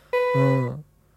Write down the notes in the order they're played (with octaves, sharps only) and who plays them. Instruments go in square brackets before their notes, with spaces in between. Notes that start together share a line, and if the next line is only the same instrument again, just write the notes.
[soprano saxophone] B4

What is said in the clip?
うん。